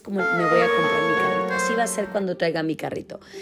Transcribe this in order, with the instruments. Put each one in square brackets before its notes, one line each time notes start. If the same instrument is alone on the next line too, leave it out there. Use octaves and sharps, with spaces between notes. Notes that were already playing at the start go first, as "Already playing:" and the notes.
[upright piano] A3 A4 [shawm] F5
[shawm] D#5
[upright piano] A#3 A#4
[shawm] C#5
[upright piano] A3 A4
F#3 F#4
[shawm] C5